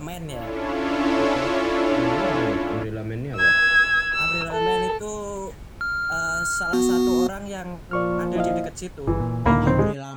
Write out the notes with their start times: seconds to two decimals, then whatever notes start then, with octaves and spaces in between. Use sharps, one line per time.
0.24 C#4 D4 E4 F4 A4 C#5
3.36 E6 G#6
4.14 E6
4.53 A4
5.81 F6
6.73 B3 F#4
7.91 A#2 F3 D5 C#6 F6
8.36 E4 D#5 F5
9.07 G1 E3
9.20 A#2
9.46 C#2 A2 D3 D#3 A#3 B5
9.66 D#3 C4
9.79 G#3